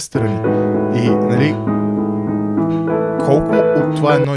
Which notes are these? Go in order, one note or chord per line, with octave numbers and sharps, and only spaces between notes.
A2
G#3 D#4 F#4 B4
A2
G#3 D#4 F#4 B4
A2
G#3 D#4
A2
G#3 D#4
E3
A3 E4 B4
E3
A3 E4 B4
D#3
B4